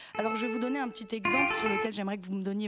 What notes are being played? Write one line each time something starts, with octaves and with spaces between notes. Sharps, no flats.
A4
F4
G4
A4
A4